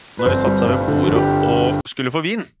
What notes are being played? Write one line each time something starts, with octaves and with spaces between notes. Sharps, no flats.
B4
G1 C4 C5
G3
G2
D3
G1
G4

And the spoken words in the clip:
når de satte seg ved bordet og skulle få vin.